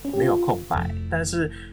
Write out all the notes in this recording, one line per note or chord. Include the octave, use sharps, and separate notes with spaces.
C#4
G4
F4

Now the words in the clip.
没有空白，但是